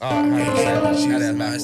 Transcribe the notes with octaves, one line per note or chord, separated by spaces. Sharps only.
D4
D4
C4
A#3
D4
D#4
D4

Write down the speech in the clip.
oh, 100%. And, and she was our the most.